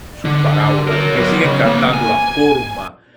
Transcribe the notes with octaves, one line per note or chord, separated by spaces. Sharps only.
D3
F#4 A#4
F#3 B4
C#3
A#3 B4
G#5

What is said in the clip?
sus parábolas y me sigue encantando la forma